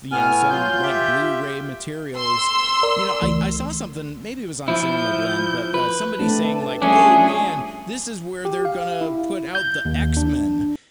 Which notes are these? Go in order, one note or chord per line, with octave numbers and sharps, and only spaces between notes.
A2 B3 G#5 F6
F#3 F4 G6
G4 E5 G5
C6 E6
A#4 D5
C#2 E3 A3
F3 E4 G6
B4
A3 C4 D4 A5
F3 G3 A3 C#4 D4 G#4
G4
F5
E4
G6
D#2
D4